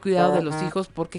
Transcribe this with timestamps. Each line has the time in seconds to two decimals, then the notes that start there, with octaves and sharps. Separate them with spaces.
0.17 D3 F3
0.34 D#3
0.49 D#3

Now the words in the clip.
cuidado de los hijos porque